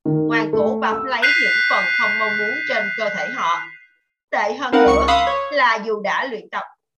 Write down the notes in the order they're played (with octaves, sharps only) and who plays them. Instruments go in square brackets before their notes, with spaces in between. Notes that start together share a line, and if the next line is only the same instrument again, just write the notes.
[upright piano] D#3
A3
E6
[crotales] F#6 G6 B6 C7 D#7 F7
[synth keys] C4 D#4 A#4 B4 F5 F#5
C#2 C#6 C#7
F5 B5 C6 D#6 E6 F#6
C#5